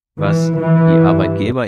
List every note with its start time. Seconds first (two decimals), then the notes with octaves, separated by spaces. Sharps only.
0.19 E3
0.57 E3
0.94 G2